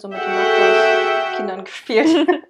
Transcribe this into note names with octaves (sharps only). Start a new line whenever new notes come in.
F#4 G#4 A4 E5 F#5 G5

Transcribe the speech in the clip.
so mit den Nachbarskindern gespielt.